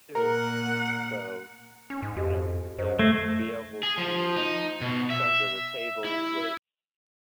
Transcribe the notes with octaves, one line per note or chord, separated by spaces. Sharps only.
A#2 A#4 F#5
C#4
G#2
F2 F#4 G4 D#5
F#2 C5 D#5
A3 G#6 A#6 C7
G#4
F3
D#4
B2
E5
E4